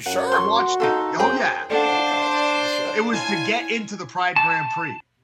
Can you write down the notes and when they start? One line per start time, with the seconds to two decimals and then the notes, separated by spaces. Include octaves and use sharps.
0.06 F#2 F#5
0.32 C6 C#6
0.59 F#4
0.80 D#4 F4 A4
1.19 F#2 G#4 C5 G5
1.70 D4 A4 C5 D5 F5 F#5
3.13 E4 F4 C#5 D#5 G#5 A5
4.36 A5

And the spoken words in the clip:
sure? I watched it. Oh yeah, Okay. Well, shit. it was to get into the Pride Grand Prix.